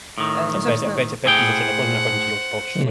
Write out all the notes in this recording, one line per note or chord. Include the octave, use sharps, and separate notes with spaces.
A2 D#3
A2 G#4 C5 F#5 G5